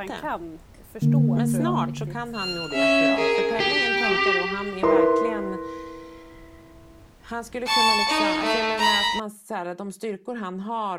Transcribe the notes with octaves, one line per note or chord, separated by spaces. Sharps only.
D3 A#3
F6
C#4 E5
G#4 A#4
G4
E4 A#4 B4 C6
A5 C#6
D#4
A3
A#5 B5